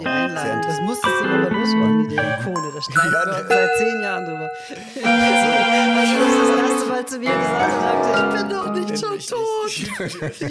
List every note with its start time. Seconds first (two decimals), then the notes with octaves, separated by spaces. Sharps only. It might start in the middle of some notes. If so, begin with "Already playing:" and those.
0.06 C4 C5 D#5
0.36 G#4
1.04 F#4 C5 B5 D6
1.23 E3 C4 G#4 A4 B4
1.51 A3 B5
2.18 C#5 D5 G5
2.56 C6
2.96 E6 F#6
3.50 A#4 F#5 F#6 E7
5.04 A#3 B4 F5 G5
6.16 B3 C#4 A4 C5
7.26 F#2 C#3 E3 C7
7.59 G#2 C#3 F#3 G3 B3 F#5 G6
8.14 G#3 F6 F7
8.61 G#3 D#6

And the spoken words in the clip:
für die Sehr Einladung. Das musstest du nochmal loswerden mit der Ikone. Da streiten Ja, wir ne. uns seit zehn Jahren drüber. Als er das das erste Mal zu mir gesagt hat, habe ich gesagt, ich bin doch nicht schon tot.